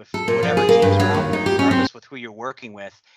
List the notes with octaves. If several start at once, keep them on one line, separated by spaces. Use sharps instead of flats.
A4
A#2
F3
G#4
A#3
G2
F#3
D#2
D#4
G4
C#4
C4